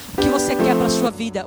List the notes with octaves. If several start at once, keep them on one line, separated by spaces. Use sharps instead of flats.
B3 D4 G4
F3 A3 C4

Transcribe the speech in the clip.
O que você quer para a sua vida?